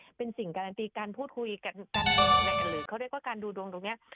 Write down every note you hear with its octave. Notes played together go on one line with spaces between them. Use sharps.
A5
F#5
D5